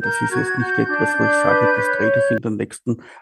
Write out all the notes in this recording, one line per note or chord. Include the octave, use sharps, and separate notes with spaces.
A#4 G6
F#4 G#6
F#4 G6
D4
D4
B4
C#5
C#5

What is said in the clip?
Das ist jetzt nicht etwas, wo ich sage, das trete ich in den nächsten